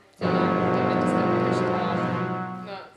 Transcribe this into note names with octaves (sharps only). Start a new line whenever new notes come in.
G1 G#2 B2 F3 F#3